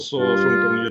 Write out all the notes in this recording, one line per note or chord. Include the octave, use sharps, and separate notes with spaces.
G2 F4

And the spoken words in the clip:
så funkar hon ju